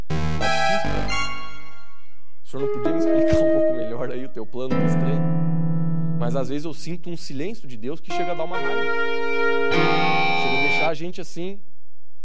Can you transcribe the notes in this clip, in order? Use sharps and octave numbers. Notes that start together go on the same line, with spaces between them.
D#2
E5 G5 G#5
G1
C#6 F6 C7
G#4
E4
D#5
D3 E3 B3 C4
F4
C#3 A#4
D#3 F3 B3 F5 G5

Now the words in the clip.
está difícil para mim. O Senhor não podia me explicar um pouco melhor aí o teu plano para esse? Mas às vezes eu sinto um silêncio de Deus que chega a dar uma raiva. Chega a deixar a gente assim,